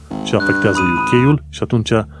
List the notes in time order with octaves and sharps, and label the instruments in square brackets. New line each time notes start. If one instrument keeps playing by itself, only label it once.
[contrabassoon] G#1
[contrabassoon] G2 [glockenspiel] F#6
[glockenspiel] B5 D#6 D#7
[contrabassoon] A1 [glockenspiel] B5 D#6 D#7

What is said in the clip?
și afectează UK-ul și atunci